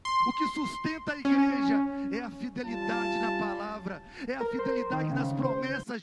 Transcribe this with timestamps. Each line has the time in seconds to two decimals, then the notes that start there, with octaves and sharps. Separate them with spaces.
0.05 C6
1.25 C#4
2.65 G3 C#4 F4 A5
4.40 A#4
4.59 C5
4.92 D#3
5.11 C#3
5.45 C5
5.65 G6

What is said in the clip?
o que sustenta a igreja é a fidelidade na palavra, é a fidelidade nas promessas